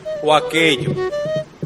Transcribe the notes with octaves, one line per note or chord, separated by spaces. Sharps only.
D#5
D5
B4
B4
A#4
G#4
F#4
F#4
F#4
D5
D#5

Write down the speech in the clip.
o aquello.